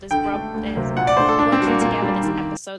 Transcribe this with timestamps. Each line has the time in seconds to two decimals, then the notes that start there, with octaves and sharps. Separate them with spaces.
0.11 D3 G5
0.33 A3 D4
0.54 D2
0.75 C3 F#3 A#3
0.96 A#2 F#5
1.07 D5
1.17 A3 D4 C5
1.28 A4
1.38 A#2 D4
1.52 C4
1.60 G3 D4 F#4
1.67 A#3
1.81 A#2 A#3
2.02 G3 D4 G4
2.23 D#3